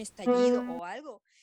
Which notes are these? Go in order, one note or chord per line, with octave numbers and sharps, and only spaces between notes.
B3